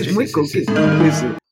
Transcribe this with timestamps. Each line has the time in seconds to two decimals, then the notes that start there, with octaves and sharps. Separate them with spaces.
0.68 A2
0.76 D#3
0.84 G2
0.92 D#3
1.00 E3